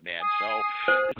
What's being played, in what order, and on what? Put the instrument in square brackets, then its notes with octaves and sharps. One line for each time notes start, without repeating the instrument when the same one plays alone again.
[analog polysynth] G#5 D#6 C7
[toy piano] C5